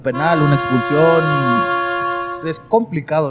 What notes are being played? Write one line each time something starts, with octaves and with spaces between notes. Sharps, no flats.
F4 C#5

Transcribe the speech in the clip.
penal, una expulsión. Es, es complicado,